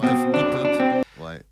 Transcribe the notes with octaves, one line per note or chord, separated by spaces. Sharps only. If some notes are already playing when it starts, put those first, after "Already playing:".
B2 C4
D4
D4
C4